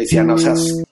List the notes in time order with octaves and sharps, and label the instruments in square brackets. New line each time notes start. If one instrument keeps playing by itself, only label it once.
[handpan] E3